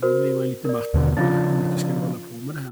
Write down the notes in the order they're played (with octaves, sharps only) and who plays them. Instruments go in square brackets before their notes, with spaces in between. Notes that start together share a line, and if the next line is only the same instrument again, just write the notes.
[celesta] F#4 A#4 C5
A#4 D5
[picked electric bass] D#2 B2 D3
[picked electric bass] C#3 F3 D4 [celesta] F4 A6